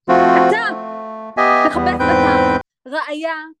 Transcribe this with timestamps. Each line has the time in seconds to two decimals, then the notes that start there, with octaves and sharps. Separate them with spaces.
0.08 F3 A3 C4 F4 F#4
0.69 A3
1.37 B3 G4 D#5 E5 G#5
1.75 E2 G3 B3
2.00 E2 G#2 C4 B4 G5 G6